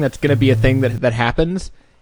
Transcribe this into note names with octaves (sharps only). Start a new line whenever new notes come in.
A2